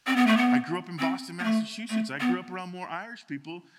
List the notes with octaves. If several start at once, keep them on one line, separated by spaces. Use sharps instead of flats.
C4
B3
A3
B3
C4
B3
A3
A3
B3